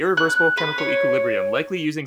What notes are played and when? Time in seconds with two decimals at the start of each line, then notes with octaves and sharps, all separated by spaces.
0.17 F#6
0.57 B4
0.78 C#5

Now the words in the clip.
Irreversible Chemical Equilibrium, likely using